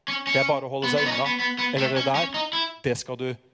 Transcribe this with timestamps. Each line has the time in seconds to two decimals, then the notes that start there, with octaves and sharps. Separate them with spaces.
0.08 C#4
0.27 C#4
0.83 B3
0.98 B3
1.06 D#4
1.12 C#4
1.26 B3
1.40 B3
1.59 B3
1.78 A3
1.96 C#4
2.15 C#4
2.34 D#4
2.53 E4